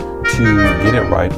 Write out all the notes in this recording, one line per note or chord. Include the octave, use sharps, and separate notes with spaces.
A#4
D#4
D#5
D5
D#5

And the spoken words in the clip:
to get it right